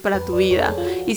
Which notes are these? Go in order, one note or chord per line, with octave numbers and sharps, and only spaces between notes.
F2 B4
F2 D5
F2 C#5
A4
F2 G#4
F4
F#4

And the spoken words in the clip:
para tu vida. Y